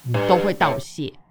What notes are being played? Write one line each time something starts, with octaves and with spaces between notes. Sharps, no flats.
G2
A2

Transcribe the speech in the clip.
都会道谢，